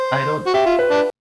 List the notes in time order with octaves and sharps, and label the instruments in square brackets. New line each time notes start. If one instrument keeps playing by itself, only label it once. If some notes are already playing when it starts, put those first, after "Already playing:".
Already playing: [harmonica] C5
F#4
[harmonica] G4 [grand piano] E5
[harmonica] F4
[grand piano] B4
[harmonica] D4